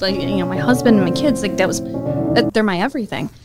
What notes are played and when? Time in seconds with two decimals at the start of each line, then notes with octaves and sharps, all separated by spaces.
0.08 B2 C#4
0.32 C#4
0.55 B2 D3 D4
0.70 C#4
0.86 C4
1.01 A2 F3
1.47 A2 F3
1.94 B2 C#4
2.05 D3 D4
2.16 E3 E4
2.23 D#4
2.28 D3 D4